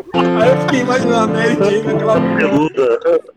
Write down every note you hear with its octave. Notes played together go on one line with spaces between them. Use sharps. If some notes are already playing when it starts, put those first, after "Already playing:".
F3 C4 F4 A4
D3 F3 D4 A4
C3 G3 D4
A2 F3 A3 C4 F4
D3 F3 D4 A4
D3 A3 D4
D3 G3 F4 A4
A2 F3 C4
G3 D4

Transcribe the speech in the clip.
Aí eu fiquei imaginando a Mary Jane com aquela bunda. Peluda,